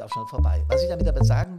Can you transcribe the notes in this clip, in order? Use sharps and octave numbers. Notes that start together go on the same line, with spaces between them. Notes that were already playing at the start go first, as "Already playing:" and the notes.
B5
D2
C5
G1
A2